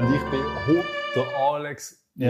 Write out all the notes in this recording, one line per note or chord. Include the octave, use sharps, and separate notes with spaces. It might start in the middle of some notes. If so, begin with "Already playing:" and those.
Already playing: D2 C3 F3 C5
D5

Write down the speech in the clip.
Und ich bin, der Alex Ja.